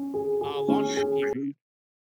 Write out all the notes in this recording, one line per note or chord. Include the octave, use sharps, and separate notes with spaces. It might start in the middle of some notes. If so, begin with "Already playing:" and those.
Already playing: C#4
G#4
G#4
C#4
G#4